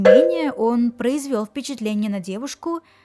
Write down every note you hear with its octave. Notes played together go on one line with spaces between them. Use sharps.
B4 C5 D#5